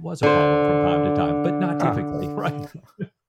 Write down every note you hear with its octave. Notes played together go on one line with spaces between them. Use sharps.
D3 C5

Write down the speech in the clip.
was a problem from time to time, but not Ah. typically, right?